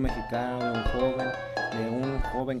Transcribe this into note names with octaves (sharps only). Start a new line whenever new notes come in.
A5
E3
F5
G#4
C#5
C4
G5
C#5
G#5
A4
D4
A5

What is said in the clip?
mexicano, de un joven, de un joven